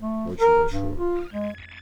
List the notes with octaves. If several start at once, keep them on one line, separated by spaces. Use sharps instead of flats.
A3
A#4
G2
F4
G#3